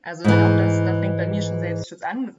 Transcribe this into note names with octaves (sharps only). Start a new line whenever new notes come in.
G#2 E3